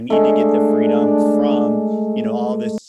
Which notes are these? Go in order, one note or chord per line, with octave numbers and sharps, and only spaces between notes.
G#3 A3 D4